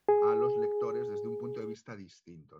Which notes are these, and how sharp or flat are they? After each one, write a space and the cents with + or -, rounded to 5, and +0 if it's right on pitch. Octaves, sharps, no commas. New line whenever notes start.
G#4 +0